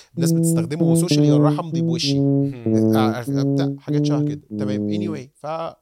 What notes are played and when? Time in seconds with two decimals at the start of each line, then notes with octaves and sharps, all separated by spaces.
0.17 E3
0.80 E3
1.11 D3
1.72 E3
2.03 C#3
2.66 A2
3.27 C#3
3.89 D3
4.51 G#2